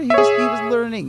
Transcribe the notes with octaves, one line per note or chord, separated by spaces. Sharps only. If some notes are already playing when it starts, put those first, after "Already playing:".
G#4 C#5 E5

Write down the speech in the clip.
He was he was learning.